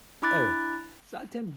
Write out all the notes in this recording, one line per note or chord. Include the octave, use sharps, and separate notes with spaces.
D4 E4 B5 D6 F#6 A6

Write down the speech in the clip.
Evet. Zaten